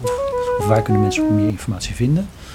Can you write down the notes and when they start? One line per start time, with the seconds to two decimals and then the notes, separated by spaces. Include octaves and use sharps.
0.04 B4
0.18 C#5
0.32 B4
0.46 B4
0.60 G#4
0.89 F#4
1.17 D#4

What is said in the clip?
Of, of waar kunnen mensen meer informatie vinden